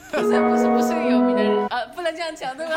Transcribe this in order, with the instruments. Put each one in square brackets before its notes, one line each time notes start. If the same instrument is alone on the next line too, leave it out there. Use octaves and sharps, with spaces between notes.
[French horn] A#3 [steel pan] G#4
[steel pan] B4 D#5 F#5 C#6
G#4
B4 D#5 F#5 C#6
B4
E5 B5
[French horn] B3 [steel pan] B4
[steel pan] E5 B5
[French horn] G#3 [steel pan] B4
[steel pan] F#5 B5